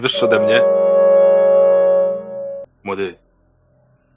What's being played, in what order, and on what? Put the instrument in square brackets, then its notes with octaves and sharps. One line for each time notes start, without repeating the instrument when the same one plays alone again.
[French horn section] F#3 G#3 A#4 C#5